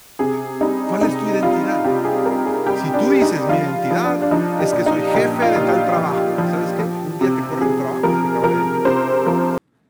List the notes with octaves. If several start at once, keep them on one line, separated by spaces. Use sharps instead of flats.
C3 G#4
G3 D#4
C3 D#4
G3 F4
C3 G4
G#4
G3 A#4
G#4
G3 G4
D4
G3
D#4
F3 F4
F3
D4
D4
F3 D#4
G4
A#2
D#4
A#2 G4
F4
A#2
G4
F3
F3
F3
C3
C3 G#4
F3 A#4
F3 A#4
C3 C5
F3 A#4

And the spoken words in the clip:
¿Cuál es tu identidad? Si tú dices mi identidad es que soy jefe de tal trabajo, ¿sabes qué? Un día te corren de trabajo si te acaba la identidad.